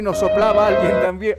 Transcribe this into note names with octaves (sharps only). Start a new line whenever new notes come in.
F#2 D#5
D#5
F#3 A3
E5
F#2 D#5
C5
F#3 A3
B4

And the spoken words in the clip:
nos soplaba alguien también.